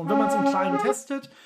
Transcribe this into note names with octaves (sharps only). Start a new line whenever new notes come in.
C#4
G#4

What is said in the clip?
Und wenn man es im Kleinen testet,